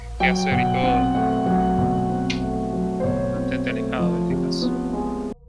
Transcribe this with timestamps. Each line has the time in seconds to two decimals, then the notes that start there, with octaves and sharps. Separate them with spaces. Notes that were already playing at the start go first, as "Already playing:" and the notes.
0.20 F#3 G5
0.51 B2 F#5
0.83 C4 F#5
1.15 A3 F#5
1.46 F#3 F#5
1.78 B2 F#5
2.09 C4
2.42 A3
2.73 F#3
3.00 C5
3.04 B2 C#5
3.36 C4
3.67 A3
3.99 F3
4.30 C3
4.62 B3
4.93 G#3